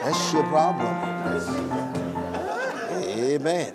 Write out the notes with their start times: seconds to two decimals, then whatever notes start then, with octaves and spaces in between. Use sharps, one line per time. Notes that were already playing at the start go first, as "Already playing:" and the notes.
0.12 F3 C6
0.34 F3 A5
0.57 F3 G5
0.80 F3 F5
1.03 F3 F5
1.25 F2 F6
1.47 C3 D6
1.70 C3 A5
1.93 F2
2.15 F2 A5